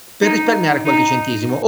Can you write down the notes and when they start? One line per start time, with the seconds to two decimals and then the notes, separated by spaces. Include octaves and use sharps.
0.22 D#4
0.85 D#4